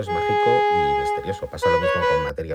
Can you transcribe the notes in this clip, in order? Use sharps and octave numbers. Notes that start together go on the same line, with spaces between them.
G#4
B4
C#5
B4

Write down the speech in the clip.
es mágico y misterioso. Pasa lo mismo con materia